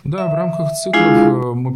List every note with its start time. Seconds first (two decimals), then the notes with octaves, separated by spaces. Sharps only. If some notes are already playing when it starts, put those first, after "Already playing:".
0.18 E5
0.93 G#3 D4 E4 F4 G#4 F5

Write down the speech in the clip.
Да, в рамках циклов э, мы